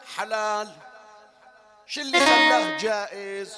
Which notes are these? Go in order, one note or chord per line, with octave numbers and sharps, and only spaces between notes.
F4
C#4
D#4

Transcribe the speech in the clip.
حلال؟ شو اللي خلاه جائز؟